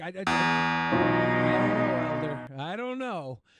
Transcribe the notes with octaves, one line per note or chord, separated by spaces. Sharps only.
E2
B1 B2 D#4 F4